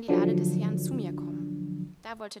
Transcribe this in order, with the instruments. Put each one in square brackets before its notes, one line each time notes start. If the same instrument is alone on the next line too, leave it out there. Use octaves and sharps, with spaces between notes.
[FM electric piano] D3 F3 F#3 D4